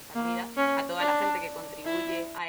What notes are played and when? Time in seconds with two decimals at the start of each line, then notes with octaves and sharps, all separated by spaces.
0.15 A#3
0.57 C#4
1.00 D4
1.85 E4